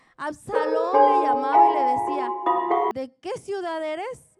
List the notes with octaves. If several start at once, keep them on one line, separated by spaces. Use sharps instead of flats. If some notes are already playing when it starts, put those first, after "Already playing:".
A4 A#4 C5 D5 A#5 D#6
D4 G4 A4 C#5 G#5 C6
F4 G#4 F5 G#5 A#5 C6
F#4 C6
F4 F5 B5 C6 D#6
F4 G4 G#4 F5 F#5 C#6